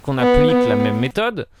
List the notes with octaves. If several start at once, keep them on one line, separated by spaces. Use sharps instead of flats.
B3
B3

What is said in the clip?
qu'on applique la même méthode,